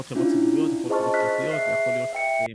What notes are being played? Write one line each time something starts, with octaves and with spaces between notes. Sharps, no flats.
C#4 D4 E4 F4
G#4 C5 D#5 A5 C#6 F6
D#5 F6 F#6 B6
E5 C7
E5 G5 C#7